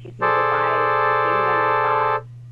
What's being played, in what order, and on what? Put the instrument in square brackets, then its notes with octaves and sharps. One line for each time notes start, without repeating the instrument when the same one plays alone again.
[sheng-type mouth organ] G#4 A4 C5 D5 A5